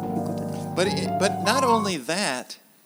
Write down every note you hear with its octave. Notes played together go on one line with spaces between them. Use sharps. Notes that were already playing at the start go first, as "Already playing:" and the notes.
Already playing: G#1 F#2 D3 F3 A#3 F#5 G5
F5
D5
D#5
G5
G#1 F#2 D3 G3 G#5
F5
F#5
C6
C6
C#6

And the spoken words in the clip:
いうことです。But, but not only that,